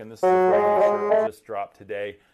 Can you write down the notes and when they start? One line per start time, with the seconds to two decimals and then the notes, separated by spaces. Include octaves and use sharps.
0.23 F#3
0.52 G#3
0.76 F#3
0.81 G#3
1.11 A3